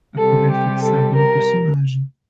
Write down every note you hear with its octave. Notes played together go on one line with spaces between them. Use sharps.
C3 G3 A4
G4
A4
A#4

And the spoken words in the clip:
a câmera é fixada no personagem.